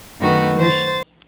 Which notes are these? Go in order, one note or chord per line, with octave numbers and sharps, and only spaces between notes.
F#2 D#3 A3 B3 F#4
C5 A6